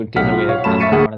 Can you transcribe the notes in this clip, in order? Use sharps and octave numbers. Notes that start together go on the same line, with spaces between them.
B1 C3 F#5 F6 B6
F4
C#5 F5
F#2 A3 A5 B5 E7
E5 C#6 A6 B6 C#7 D#7
D2 A#3 G#4 F#5